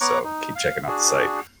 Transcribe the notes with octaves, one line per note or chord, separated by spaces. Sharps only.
B3 C#5 A#5 C#6 D6 F#6
D#4
F5
D4 F#4 G#4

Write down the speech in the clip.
So keep checking out the site.